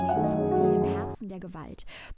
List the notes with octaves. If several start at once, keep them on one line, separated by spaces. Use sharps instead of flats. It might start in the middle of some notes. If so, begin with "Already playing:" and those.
Already playing: F#2 G#5
F#5
D#3 F#3 A3
D#5
F#2 G#4
F#4
D#3 F#3 A3 G#4
F#2